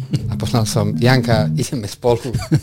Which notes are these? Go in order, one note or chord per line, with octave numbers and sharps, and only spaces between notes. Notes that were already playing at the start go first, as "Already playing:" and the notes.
Already playing: C3
G#3
G#3
C3
D#3
A#3
A#3
D#3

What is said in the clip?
A poznal som, Janka, ideme spolu.